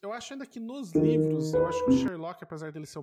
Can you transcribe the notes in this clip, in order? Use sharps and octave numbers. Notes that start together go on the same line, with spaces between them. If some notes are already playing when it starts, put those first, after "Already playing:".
D#3
B4
C3